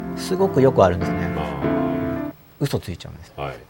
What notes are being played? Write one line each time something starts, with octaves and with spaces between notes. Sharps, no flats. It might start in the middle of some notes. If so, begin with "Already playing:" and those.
Already playing: D2 C3 F3
E4
F4
G2 E3 G3 D4
D2 D3 F3 A3
F2 D3 A3 E4
F4
E4
D4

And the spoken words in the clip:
すごくよくあるんですね。うん。ま嘘ついちゃうんですあはい。